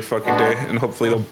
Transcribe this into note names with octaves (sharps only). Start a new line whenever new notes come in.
B2 G#3 B3 D4 F#4
C#3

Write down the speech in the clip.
fucking day, and hopefully they'll